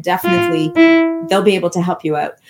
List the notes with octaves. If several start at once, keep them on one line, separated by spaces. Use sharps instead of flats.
F4
E4